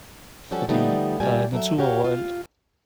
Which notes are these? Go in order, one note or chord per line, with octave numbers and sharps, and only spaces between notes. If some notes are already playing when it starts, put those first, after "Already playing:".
F3 G3 C#4 F#4 A4
D3 F3 G3 A3 B3 D#4
D2 A#2 G3 A3 G#5
F#3 A4 E5
F#4 G4 C#5 F5
F4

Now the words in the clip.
Fordi der er natur overalt.